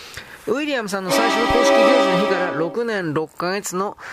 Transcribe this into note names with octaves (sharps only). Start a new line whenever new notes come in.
C#4 D#4 E4 G4